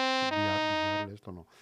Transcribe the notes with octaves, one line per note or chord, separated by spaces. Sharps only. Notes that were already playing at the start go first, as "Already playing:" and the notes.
Already playing: C4
D#4